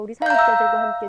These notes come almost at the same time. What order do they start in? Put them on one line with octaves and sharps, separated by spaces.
F5 G6 A#5 E5 E6